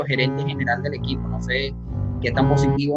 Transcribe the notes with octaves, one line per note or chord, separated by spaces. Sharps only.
C#3
F#2
A#1
G1 C2
A#1 C#3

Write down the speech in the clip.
o gerente general del equipo. No sé qué tan positivo